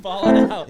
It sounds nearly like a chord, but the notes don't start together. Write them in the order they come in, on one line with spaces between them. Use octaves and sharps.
E4 A3 C4